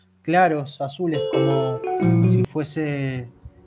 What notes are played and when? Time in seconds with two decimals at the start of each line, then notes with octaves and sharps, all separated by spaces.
1.14 A4 C5
1.33 E4 G4 A4 C5
1.50 A4
1.84 F#4 F#5
2.00 A#2 F3 G3 E4
2.22 A#2 F#3 F#4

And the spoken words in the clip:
claros, azules, como si fuese